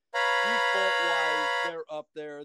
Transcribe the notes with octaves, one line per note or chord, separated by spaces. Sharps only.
B4 C#5 F5 A#5 B5